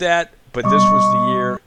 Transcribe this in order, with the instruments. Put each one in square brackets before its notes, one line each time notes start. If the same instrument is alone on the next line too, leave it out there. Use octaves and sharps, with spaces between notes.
[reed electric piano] B2 G3 [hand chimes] D#5 C#6 D6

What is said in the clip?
that, but this was the year.